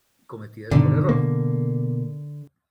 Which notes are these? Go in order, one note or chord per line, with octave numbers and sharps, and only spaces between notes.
G2 B2 D3 D#3
B2 A#3